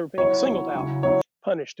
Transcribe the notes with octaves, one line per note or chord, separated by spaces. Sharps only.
F#3 E4 C#5
F#3
E4
C#3 F#3 E4
C#3 F#3 E4 C#5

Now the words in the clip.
were being singled out, punished,